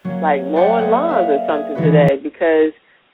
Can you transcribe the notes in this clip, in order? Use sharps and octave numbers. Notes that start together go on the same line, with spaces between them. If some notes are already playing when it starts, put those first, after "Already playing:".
F#3 A#3 C#4
C5 D5 E5 F#5 G5 C6
A#3 G#4 B4 F#5
E5 F5
G#4
D#3 E3 G#3 D#4 F#4 B4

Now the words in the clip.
like mowing lawns or something today because